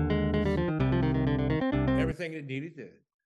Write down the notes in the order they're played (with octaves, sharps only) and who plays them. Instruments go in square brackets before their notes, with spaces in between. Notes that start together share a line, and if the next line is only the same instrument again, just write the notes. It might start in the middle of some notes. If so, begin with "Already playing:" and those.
Already playing: [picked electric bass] D#2 D3
G#3
G#3
G3
F3
D#3
C2 C3 G3
F3
D#3
D#3
D3
D3
D#3
C4
C2 C3 D4
C4